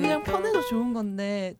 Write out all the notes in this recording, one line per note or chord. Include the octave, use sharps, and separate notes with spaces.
G#4
G3
B4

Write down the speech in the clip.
그냥 편해도 좋은 건데